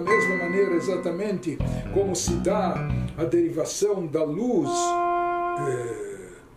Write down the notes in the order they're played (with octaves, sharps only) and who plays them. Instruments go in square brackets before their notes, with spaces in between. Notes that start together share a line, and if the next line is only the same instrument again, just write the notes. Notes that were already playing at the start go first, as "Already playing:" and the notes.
[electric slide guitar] F#3 B3 C4 [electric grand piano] C6 B6
[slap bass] E1
G2
B1
F#3
D3
B1
[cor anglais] F4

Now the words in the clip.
mesma maneira exatamente como se dá a derivação da luz eh,